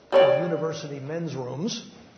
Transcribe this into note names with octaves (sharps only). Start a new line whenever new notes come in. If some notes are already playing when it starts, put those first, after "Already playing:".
G3 C#5 D5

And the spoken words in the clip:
of university men's rooms,